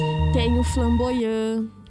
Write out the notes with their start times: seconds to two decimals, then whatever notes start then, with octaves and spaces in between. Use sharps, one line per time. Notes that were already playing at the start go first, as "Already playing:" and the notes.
Already playing: D#3 A#5
0.19 D#2
0.47 D#2
0.75 D#2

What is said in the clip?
tem o flamboyant,